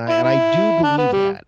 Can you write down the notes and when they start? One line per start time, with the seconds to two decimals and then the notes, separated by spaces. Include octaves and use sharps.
0.09 E4
0.23 E4
0.83 D4
0.98 B3
1.12 G3